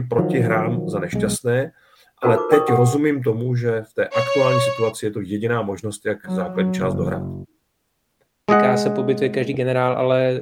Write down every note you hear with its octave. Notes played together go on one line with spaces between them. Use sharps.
D#3 F3 F#3
B1 G#3
D#4 F4 F#4 A4 A#4 C5
B4 D6
A#4 B4 D5 G5 C#6 D#6
G4 F#5
C#5
F#3
F#1
G#3 G#4 D#5 F#5